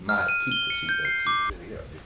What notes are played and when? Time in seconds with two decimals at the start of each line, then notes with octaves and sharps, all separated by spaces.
0.09 F6
0.28 D#7
0.52 G7
0.70 C#7
0.89 G6
1.05 C7
1.27 D6